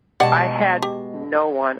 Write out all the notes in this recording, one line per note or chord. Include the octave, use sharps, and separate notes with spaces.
B2 G#3 G4 D5 F#5 A5
G4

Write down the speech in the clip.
I had no one.